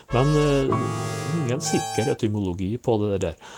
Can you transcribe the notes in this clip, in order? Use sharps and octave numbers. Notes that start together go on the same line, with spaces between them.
F#1 E4 A4 C#5
A2 D#3 A#3 G4 G#4 C#6
G5 G#5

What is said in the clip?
Men uh, ingen sikker etymologi på det der.